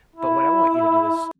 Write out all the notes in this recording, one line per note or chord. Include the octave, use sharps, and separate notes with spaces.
E4